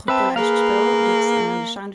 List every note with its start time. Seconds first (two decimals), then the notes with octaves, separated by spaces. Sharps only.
0.08 C4 B4 E5 A5
0.36 A#3 G#4 B4 F5